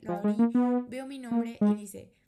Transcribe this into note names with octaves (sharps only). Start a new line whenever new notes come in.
F3
G#3
A#3
B3
A#3
G#3